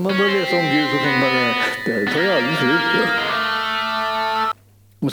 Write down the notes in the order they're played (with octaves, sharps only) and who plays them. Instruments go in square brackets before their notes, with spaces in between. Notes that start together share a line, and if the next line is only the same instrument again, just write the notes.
[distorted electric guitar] C#4
C4
[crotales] B6
B6
[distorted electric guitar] B3 [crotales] A#6
[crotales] A6
A6
[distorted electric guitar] B3
A#3
[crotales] F6
D#6
[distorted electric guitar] G#3
[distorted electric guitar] A3 [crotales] D6
[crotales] E6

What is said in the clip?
man börjar läsa om Gud så tänker man att det här tar ju aldrig slut. Ja. Och